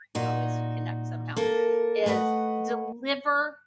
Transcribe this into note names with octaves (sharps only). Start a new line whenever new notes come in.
A#2 D#4 F#4
A#3 A4 A#4
A3 B4 D#5 F#5